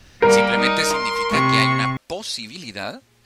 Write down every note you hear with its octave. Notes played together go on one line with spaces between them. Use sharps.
G3 A#3 A#4
D#4
C6
C3 C#6